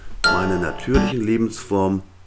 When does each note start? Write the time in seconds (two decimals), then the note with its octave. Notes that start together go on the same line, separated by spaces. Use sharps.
0.24 A#1 A3 C#4 F6
0.95 D3 G3 C#4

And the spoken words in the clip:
meiner natürlichen Lebensform